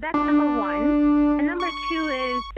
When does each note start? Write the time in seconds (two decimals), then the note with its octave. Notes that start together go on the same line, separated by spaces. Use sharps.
0.14 D4
1.60 C#6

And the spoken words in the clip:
that's number one. And number two is